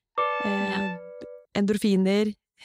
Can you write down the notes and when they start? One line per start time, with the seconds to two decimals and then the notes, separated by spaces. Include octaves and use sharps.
0.18 B4 D5 A5 D6 C#7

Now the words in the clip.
Eh, Ja. Endorfiner,